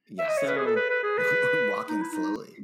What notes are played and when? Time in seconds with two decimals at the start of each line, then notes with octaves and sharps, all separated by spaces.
0.19 E5
0.28 D#5
0.38 C#5
0.48 B4
0.57 G#4
0.66 A4
0.76 B4
0.90 B4
1.04 G#4
1.18 B4
1.89 D#4
2.01 E4
2.13 D#4